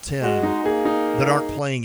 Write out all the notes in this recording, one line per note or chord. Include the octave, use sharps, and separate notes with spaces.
G#3 F#4
D#4
A#3 G#4
D#4